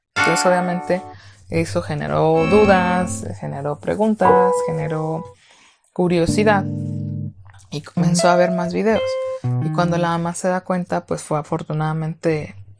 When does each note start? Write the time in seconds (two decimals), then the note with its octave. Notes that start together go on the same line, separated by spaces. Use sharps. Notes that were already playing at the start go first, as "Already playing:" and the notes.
0.16 D4 F#4 A4 F5
2.34 D2 A2 C4 C#5 G5 E6
4.25 B4 G#5 B5
6.28 G#2 D3 A#3 D4
7.97 F3
8.19 E5
8.96 C5
9.44 B2
9.62 D#3